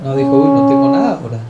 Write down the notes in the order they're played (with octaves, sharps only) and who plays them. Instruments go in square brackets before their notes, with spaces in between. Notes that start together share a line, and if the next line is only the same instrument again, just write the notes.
[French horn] C#4